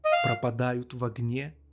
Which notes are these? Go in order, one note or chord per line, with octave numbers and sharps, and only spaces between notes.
D#5
F5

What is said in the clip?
пропадают в огне